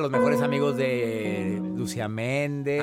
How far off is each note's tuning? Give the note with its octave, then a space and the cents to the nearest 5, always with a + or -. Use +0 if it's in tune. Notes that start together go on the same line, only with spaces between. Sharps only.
A#3 +30 B4 +35
F#3 +0 D#4 +0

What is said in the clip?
los mejores amigos de Lucia Méndez.